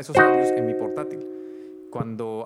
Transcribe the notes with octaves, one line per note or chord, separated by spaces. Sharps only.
D#4 F#4 C5